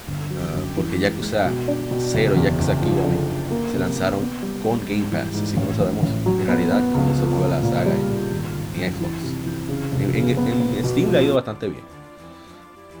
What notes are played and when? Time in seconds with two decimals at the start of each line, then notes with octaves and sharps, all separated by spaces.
0.08 G1
0.30 F#3
0.54 F#2
0.76 E3
0.99 G#3
1.22 G#3
1.45 B2
1.68 D4
1.91 B2
2.14 F#1
2.36 E2
2.59 F#1
2.82 F3
3.04 D3
3.28 D3
3.50 A#3
3.74 C3
3.96 A#3
4.19 B3
4.42 G3
4.65 G3
4.89 G#2
5.12 E3
5.34 G#2
5.57 A1
5.80 A1
6.02 A1
6.26 F#3
6.48 B3
6.71 B3
6.94 C#2
7.17 F3
7.40 C#2
7.63 A#2
7.86 G3
8.09 A#2
8.31 G#1
8.55 G#1
8.77 F#2
9.01 E3
9.23 C3
9.46 E3
9.69 C#3
9.92 F1
10.15 C#3
10.37 B3
10.60 B3
10.84 B2
11.06 F3